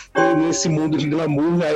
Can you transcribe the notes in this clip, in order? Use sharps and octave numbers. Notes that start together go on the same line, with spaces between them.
D4 G4 C#5 D5 G5 C6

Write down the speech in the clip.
nesse mundo de glamour. Né?